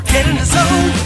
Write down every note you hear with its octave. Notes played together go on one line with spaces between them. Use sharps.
C2
C#3
E2
C#3
C#4